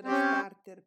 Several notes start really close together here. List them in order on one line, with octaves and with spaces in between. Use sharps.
C4 G4 C#4